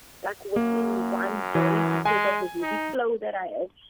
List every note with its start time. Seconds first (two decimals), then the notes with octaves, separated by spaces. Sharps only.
0.56 F#2 A#3
1.55 E3
2.05 G#3 G#5
2.62 D#4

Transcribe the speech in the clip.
like within one day because of the heavy flow that I had.